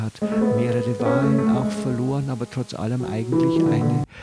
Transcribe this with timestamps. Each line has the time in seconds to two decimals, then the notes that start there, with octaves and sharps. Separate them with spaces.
0.22 G#3
0.32 A3
0.41 B3
1.00 B3
1.05 C#4
1.22 A3
1.38 A3
1.55 G#3
3.00 F#3
3.32 E3
3.56 E3
3.66 D3
3.81 D3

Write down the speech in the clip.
hat mehrere Wahlen auch verloren, aber trotz allem eigentlich eine